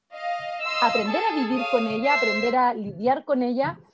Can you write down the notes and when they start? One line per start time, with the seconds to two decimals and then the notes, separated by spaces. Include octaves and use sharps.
0.14 D#5 F5
0.64 D#5 F5 C6 E6
1.06 G#4 A4 A5
1.53 C#5 F5 D#6
2.05 C5 E5 E6 C7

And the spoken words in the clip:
aprender a vivir con ella, aprender a lidiar con ella